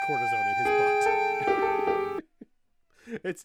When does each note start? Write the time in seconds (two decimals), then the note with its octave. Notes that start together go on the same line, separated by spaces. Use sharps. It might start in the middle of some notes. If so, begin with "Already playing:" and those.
Already playing: G5
0.65 G#4
1.06 A4
1.47 G4
1.62 A4
1.67 G#4
1.87 G4